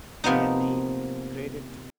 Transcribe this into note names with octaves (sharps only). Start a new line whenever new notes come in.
C3 F3 A#3 B3 D#4